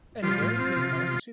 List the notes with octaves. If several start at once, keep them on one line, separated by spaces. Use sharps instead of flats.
F3 G3 F4
A2
C4
C3
C3